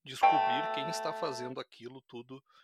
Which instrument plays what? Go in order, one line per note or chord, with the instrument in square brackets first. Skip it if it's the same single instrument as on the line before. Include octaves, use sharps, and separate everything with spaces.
[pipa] B2 A3 G5